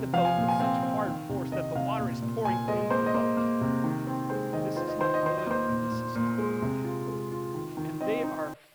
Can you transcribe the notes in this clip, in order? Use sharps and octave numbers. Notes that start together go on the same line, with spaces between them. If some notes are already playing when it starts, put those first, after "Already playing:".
Already playing: C3
F3 F5
G#5
A#2
G#5
C4 F5
C4
D#3
C3
D#3 D#5
C3 F5
A#2
A#2
A#2 G#5
G#3 D#5
A#3 C5
D#5
A#3
A#3
C3
D#3
C4
G#3 C5
D#3 D#5
F4 C5
D#5
D#3 C5
D#5
D#3 C5
D#5
A#3 C5
A#2
A#2
A#2
G#3
C3
F4
G#3
F4
D#3
D#3
C4 D#5
D#4